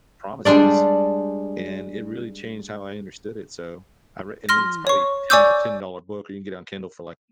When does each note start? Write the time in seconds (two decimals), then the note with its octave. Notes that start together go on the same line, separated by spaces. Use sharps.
0.45 G3 G#3 D4 D5
4.49 C6 F6 A#6
4.87 C#5 C#6
5.30 D5 G#5 C#6 D6 E6 G6